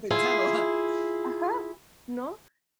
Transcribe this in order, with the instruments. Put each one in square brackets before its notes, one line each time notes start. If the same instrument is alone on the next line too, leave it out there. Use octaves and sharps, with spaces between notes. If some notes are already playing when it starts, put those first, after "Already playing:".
[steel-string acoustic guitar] E4 F4 G#4